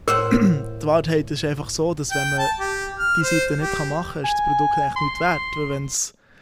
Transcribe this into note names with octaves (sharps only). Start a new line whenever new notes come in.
A2 A#4 C5 F#5
G5
A5
G4
F6
C5
G4
G#5
C6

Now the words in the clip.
die Wahrheit ist einfach so, dass wenn man die Seite nicht machen kann, ist das Produkt eigentlich nicht wert. Weil wenn es